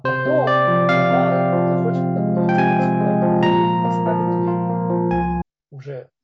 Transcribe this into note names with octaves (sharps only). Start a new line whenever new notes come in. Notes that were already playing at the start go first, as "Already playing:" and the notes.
C3 C5
C3
C4 D5
F3
C3 F5
C3
C4
F3
C3
C4
G#3
F3
G5
C3 G#5
C4
G#3
F3
A#2 A#5
F4
A#3
F3
A#2
F4
A#3
F3
C2 G#5